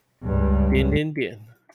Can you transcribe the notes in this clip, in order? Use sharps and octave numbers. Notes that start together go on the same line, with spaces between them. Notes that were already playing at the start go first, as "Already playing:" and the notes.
C#2 G2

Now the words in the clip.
点点点